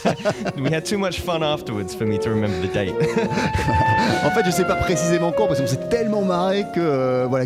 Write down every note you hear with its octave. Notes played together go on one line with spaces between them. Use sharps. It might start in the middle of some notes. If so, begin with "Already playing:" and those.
Already playing: A#4
C2 A#2 F#3 F#4
F4
C2 C3 D#3 F#3 F4
F#4
D#2 C#3 F#3 A4
F#4
A#2 F3 A3 A#4
A5
F#2 D#3 F#3 C4 A5
F#5
D#2 C#3 F3 F5
D#5
C2 C3 F3 C#5
D#5
F#2 D#3 A3 C#4
F5
F#2 D#3 A#3 C#4 F#5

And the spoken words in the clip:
we had too much fun afterwards for me to remember the date. En fait, je sais pas précisément quand parce qu'on s'est tellement marré que euh, voilà